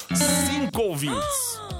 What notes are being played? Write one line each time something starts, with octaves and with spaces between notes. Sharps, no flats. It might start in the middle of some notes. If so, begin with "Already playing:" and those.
F2
D4
F2 C#4